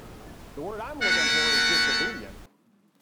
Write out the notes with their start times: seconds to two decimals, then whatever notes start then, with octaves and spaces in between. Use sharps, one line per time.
1.01 A3 A#3 C#4 F#4 A4 F#5